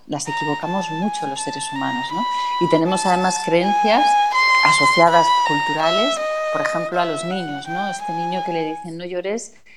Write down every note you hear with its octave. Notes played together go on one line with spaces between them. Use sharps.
A#5
A5
G#5
A5
A#5
B5
A5
G#5
G#5
C6
B5
A#5
E5
D#5
E5
F#5
G5
G#5